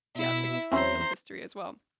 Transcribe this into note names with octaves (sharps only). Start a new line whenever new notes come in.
B2 E4 E5
E2 C4 C#4 E4 C5 A#5